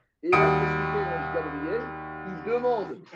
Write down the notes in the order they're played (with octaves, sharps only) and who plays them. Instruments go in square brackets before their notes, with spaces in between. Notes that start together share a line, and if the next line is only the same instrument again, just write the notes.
[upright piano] D#2 G3 F#4 D#6 C#7 D7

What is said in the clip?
Et là, qu'est-ce qu'il fait l'ange Gabriel? Il demande